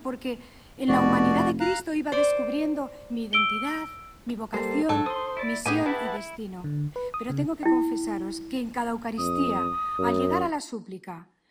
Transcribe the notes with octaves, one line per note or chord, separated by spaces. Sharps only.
F1 B2 F#4 D5
F5 A#5 F#6
C5 D5
E6 D7 G7
G3 A#3 A4 C5
G#2 F#3 A4
C5 C6 D#6
E4 D5
A2 B3 G4 G#4 G#5
E4 B4 E5 F#5 A5 B5
D3
B4
D#6
C#3
E4 G5
F2 D#6
F#2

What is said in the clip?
Porque en la humanidad de Cristo iba descubriendo mi identidad, mi vocación, misión y destino. Pero tengo que confesaros que en cada Eucaristía, al llegar a la súplica,